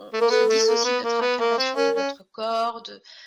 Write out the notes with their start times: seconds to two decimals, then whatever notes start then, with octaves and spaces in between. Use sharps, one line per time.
0.13 A3
0.19 A#3 A#4
0.30 B3 A4
0.49 A3
0.67 A#3
0.84 B3
1.04 A#3
1.21 B3
1.40 A#3
1.58 C4
1.76 C#4 A#4
1.95 C#4